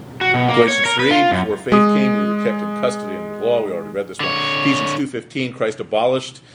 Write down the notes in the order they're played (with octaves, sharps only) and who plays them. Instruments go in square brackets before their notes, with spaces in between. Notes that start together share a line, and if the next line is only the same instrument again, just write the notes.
[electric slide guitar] F#4
B2
A#3
C#5
A#4
B4
F4
F#2
[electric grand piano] G#3 D#6
[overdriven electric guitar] D3 C#5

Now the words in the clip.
Galatians 3, before faith came, we were kept in custody under the law. We already read this one. Ephesians 2.15, Christ abolished